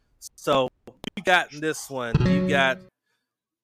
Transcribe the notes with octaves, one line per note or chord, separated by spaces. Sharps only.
D3
B2
F#3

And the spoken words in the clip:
So you got in this one? Do you got